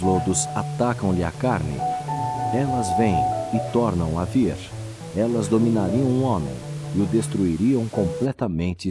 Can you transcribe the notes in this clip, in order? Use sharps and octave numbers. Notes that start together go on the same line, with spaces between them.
D3 F#5
B2
D3
D3
B2
D3
B2
D3
A2
B2
D3
E3 F#5
D3
A5
A2
B2
B2 F#5
A2
F#2 F#5
F#5
B2
A2 F#5
E5
B2 D5
D3
B2
A2
F#2
A2
E3
E3
D3 B4
D3
E4
B2
F#2 D5
A2
A2
E3
D3
D3
E3
D3
D3 B4
E3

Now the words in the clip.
lodos atacam-lhe a carne. Elas vêm e tornam a vir. Elas dominariam um homem e o destruiriam completamente